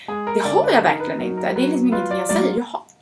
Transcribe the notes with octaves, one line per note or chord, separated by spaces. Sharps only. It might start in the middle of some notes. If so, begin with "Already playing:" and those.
G#3 G#4
A#4
D3 D5
B4
D#4 A#4
B4
F#3 A#4
A#4
F#3 B4
F4 B4
D5
F#3 D5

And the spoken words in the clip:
det har jag verkligen inte. Det är liksom ingenting jag säger. Jag har